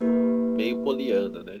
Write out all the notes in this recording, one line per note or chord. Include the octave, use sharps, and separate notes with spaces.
A#3 E4 G4 A#4 B4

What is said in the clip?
meio poliana, né?